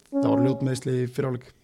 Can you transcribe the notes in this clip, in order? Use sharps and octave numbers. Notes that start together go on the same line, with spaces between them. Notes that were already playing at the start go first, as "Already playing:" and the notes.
C#4